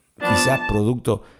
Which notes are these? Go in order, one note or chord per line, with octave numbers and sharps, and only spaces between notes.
F3 B3 D4 A5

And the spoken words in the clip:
quizás producto